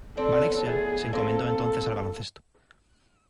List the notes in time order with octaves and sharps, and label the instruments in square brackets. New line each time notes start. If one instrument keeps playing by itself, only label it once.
[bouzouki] C4 D4 [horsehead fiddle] A4
[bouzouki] B3 C#4
[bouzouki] A3 B3 [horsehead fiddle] G#4
[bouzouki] A#3 C4 [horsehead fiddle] A4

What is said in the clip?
Van Exel se encomendó entonces al baloncesto.